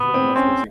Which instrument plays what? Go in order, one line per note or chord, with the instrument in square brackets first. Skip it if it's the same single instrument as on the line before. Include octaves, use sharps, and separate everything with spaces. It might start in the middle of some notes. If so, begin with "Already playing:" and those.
Already playing: [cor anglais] B3
[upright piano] C4
[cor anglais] C4 [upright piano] C#4